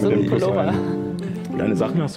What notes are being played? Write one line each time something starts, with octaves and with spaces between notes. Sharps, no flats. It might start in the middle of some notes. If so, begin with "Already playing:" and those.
Already playing: B2 G3 D4
C3
G3 D4 F4 A4
F3
C4 G4
G3